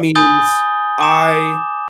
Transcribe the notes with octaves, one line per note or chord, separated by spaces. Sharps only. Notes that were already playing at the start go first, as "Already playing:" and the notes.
G#5 B5 D#6 G6 A6 G7
D6 E7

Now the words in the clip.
means I